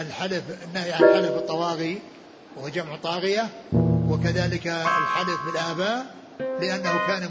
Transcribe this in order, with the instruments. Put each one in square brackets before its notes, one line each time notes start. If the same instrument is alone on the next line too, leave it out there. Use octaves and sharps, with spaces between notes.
[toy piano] E4 F4 G4 B4 D5 D#5
[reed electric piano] E2 A#2 E3
C6 C#6 D#6 E6 G6 G#6
[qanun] C4
[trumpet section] B4 D#5 C6